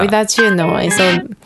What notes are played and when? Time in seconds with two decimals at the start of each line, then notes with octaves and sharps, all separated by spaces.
0.38 G#4 C6 G6
0.60 A4 D#5
0.87 G3 G#4
0.99 C4 D#4 F#4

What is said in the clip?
without you knowing. So